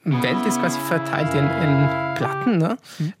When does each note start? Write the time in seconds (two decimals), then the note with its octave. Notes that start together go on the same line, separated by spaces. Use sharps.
0.12 C#3 B3 E4
1.21 F#2 F5
2.21 G4